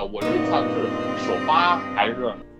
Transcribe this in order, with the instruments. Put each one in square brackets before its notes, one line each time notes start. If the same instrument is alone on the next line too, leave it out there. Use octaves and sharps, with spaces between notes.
[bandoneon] G2 D#5 [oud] A#2 B3 [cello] C4 [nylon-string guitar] D#4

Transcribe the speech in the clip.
我是操是首发还是？